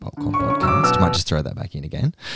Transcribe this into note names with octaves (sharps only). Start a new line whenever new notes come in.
D3
C#6
C#4
C#6
F#3 E6
D6
B2 E6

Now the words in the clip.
Popcorn Podcast? Might just throw that back in again.